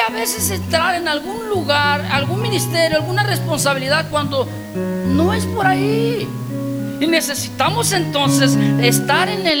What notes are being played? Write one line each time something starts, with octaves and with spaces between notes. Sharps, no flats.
B3
F#2
B3
D#4
B3
G#2
F#3
B2
G#4
D#4
B2
F#3
D#3
G#2
G#2
D#4
F#3
F#2
D#4
C#3
G#3
B2
C#4
G#3
B3
G#2
D#3
D#4
C#3
G#3
F#4
F#3